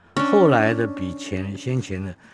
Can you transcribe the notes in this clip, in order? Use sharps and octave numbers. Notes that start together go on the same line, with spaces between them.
C#4 D4